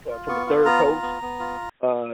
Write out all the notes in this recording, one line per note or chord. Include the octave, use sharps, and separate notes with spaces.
F4
B3 C#6
F4
B3 A#5
F4
B3
B3
F4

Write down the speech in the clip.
uh, from the Third Coast, uh,